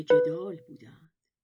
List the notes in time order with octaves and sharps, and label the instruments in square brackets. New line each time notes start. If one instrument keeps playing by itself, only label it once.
[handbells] B4